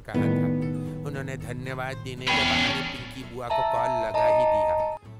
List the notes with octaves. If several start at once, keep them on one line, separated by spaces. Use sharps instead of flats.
A2 D#3 G3 B3
E2 C#4 D4 G5 B5
E5 A5 A#5
D#5 A5 A#5